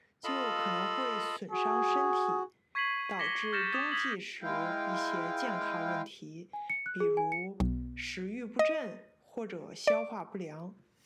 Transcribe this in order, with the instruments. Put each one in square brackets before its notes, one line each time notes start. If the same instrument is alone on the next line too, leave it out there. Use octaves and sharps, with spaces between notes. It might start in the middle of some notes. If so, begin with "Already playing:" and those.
[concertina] F4 A4 D#5 F5 B5 E6
[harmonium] F#4 [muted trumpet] G#4
[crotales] C#6 G#6 B6 C7 D#7 F#7
D6 A#6 B6 C#7 G7
F6 G6 A6 A#6 C#7 E7
D6 D#6 G#6 A6 E7
D#6 G#6 B6 F#7
[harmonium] G#3 E4 F5 G5
[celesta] G#5
C#7
F#6
G#4
G#5
C#7
[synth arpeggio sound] B1
D#5
D5